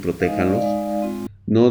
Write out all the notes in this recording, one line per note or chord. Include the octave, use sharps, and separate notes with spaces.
F5
G#3 D#4 C5 D#5
D5 F5
D5 F5
G#3 D#4
G#3 C4 F4